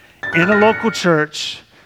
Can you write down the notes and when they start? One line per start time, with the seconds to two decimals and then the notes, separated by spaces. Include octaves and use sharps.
0.23 A6
0.33 F#6
0.42 F6
0.52 A#6
0.61 C#7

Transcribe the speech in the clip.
in a local church,